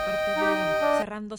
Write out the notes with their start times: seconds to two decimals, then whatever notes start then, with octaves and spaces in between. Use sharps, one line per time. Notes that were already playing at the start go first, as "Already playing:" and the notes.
Already playing: D#5 G5
0.36 D#4 G4
0.82 D4